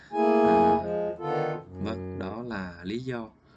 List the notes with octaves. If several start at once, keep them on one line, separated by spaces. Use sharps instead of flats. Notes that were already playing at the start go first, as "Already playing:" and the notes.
A3 A#3 E4 G#4 G#5
F3 G#3
D3 D#3 B3 F4 A4
F#2